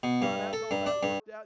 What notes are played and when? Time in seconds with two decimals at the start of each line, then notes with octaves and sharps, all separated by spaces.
0.03 B2
0.22 G2
0.53 A4
0.71 G2
0.86 D4
1.03 G2